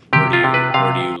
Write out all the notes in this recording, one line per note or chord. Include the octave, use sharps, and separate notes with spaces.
C3 G4
F4
C3
B4
C3 F5